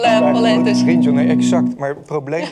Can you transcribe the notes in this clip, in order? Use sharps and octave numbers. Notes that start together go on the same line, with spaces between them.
B1 B2 D#4 F#4 E5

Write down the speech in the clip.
volle, mijn volle vriend. Nee, exact. Maar het probleem